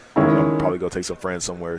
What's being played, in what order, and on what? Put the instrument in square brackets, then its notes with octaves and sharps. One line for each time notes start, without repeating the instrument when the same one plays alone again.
[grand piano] D#3 G#3 C#4 E4